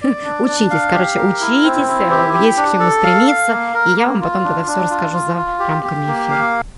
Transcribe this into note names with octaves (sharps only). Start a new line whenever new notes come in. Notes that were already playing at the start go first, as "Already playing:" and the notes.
D5
D4
D4
F5
G4
A#4
E4
C4
E4
G4
G4
D4
A4
F5
F5
A#3
A#4
A#3
F4
D4
D4
F4
F4
F4
G4
G4
A#3
F5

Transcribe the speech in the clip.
Учитесь, короче, учитесь, э, есть к чему стремиться, и я вам потом тогда все расскажу за рамками эфира.